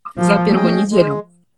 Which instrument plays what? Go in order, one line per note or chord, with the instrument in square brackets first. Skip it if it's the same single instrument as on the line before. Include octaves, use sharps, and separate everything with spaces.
[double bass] F3 [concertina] A#3
[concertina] C#4 G#4 D#5 G5
G#3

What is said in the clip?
за первую mm-hmm. неделю,